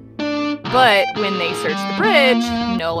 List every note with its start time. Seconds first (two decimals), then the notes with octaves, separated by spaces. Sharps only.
0.20 D4
0.65 B1 E2
0.90 G5
1.15 A#2 G#4
1.69 G3
2.04 A#3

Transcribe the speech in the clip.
But when they searched the bridge, no